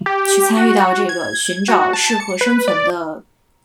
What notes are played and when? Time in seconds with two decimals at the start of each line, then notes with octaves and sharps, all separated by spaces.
0.06 G4
0.57 F#4
1.09 G#6
1.68 F#4
1.93 A5
2.20 C#7
2.41 B4
2.68 D5